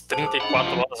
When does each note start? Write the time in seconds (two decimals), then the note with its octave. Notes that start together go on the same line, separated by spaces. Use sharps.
0.11 G#4 C5 A5
0.24 G#4 C5 D6
0.40 D#5 F#5 B5
0.55 C#2 F3 A5
0.67 F4